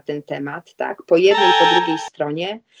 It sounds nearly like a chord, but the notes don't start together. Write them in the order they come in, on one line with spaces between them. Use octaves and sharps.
A4 A#5 G5 G#5